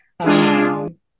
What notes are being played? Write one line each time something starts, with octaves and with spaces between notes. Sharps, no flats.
G#3 D4 F4 G#4